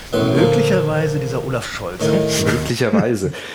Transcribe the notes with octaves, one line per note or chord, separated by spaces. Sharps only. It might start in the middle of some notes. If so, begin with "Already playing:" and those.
A1 F#2 A2 B3 B4 C6
A#2 D3 F3 A#3
A2 D#3 D#5
D#2